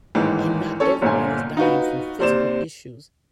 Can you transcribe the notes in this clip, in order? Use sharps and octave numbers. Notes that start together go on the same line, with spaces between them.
A1 G#2 D#3 E3
C#4 A4 C#5
G1 D2 A#2 G#5
D#4 F4 F#4 B4
D#2 C3 C5 D5 E7